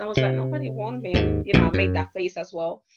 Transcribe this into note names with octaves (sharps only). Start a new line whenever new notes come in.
C3
D#2 G#2
A#1 E2 B2
F#2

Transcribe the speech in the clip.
I was like, nobody wants me, and you know, I made that face as well.